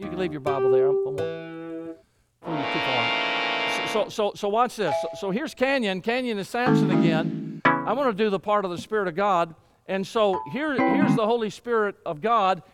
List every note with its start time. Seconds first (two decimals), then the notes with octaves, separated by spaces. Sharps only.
0.02 D#2
0.47 G4
1.18 E3
2.45 A#2 D#3 E3 A3 A#3 C#4
4.87 E5 G#5
6.66 D#3 G#3 A3 C4 D#4 A4
6.90 E3 G3 A3 C#4 E4 F#4
7.65 C#3 E3 B3 C#4 E4
10.33 A5 B5
10.78 C4 E4 B4 C#5 G5
10.91 G3 C#4
11.02 D3 D#3 G#3 B3 C4